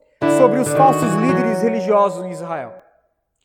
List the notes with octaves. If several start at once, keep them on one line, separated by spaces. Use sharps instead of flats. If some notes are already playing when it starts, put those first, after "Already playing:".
D3 E4
D3
D#3 F#4
E3
F#3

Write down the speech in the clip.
sobre os falsos líderes religiosos em Israel.